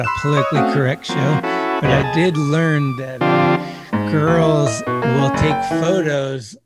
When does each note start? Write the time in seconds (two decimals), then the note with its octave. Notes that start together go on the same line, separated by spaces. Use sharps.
0.04 B5 C6 E6 F#6 E7
0.37 C#5 D#5 C#6 D#6
0.55 A3 C4 C#4 F#4 F5 F#5
1.09 F3 F#3 A#3 C4
1.43 C#4 E4 F#4 A4 B5
1.84 D2 A#2 F#3 B4 D#5
2.03 G#4 A5
2.34 D6
3.21 D3 F3 C4 D4 F4 G4
3.93 G#2
4.27 D#2
4.42 E4
4.66 D#5
4.87 B2
5.02 A#3
5.19 C#4
5.34 F#1
5.51 G5
5.71 E3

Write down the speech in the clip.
a politically correct show, but Yeah. I did learn that uh, girls will take photos